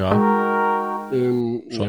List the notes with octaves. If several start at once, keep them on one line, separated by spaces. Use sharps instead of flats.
G#3 D#4 F#4 A#4 G5